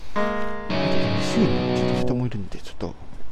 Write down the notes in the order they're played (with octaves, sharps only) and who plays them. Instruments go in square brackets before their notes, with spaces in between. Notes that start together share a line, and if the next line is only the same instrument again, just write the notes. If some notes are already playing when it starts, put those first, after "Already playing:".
[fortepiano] G#3 A#3
[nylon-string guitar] F#2 C#3 [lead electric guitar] F#3 D#4
[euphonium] B2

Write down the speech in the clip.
まあ、ちょっとね、周囲にちょっと人もいるんで、ちょっと、